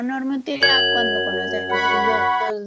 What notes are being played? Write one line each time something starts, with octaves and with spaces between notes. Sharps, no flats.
F#2 G#6 F#7
F#5 B5 C#6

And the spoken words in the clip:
enorme utilidad cuando conocemos dos